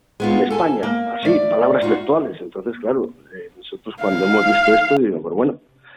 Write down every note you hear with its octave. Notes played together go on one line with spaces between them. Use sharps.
G#3 B3 F4
A4 G#5 A5
A#3
A3 D5
D#4 F4 F#4
F5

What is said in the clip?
en España, así, palabras textuales. Entonces, claro, eh, nosotros cuando hemos visto esto, digo, pues bueno,